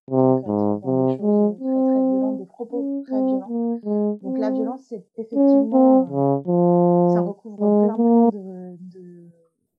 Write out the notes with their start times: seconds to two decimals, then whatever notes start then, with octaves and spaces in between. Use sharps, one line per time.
0.10 C3
0.47 G#2
0.85 C3
1.22 G#3
1.61 C4
2.72 C#4
3.10 C4
3.48 A#3
3.85 G#3
4.23 C4
5.35 C#4
5.73 C4
6.10 C#3
6.48 F3
7.60 G#3
7.98 A#3